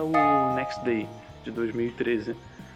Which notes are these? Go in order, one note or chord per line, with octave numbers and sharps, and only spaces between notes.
D#5 F5 G#5 D#6 A6 C#7